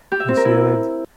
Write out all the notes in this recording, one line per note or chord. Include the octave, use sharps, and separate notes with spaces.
G4
E5
C4
A#4
E4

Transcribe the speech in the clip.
ויש ילד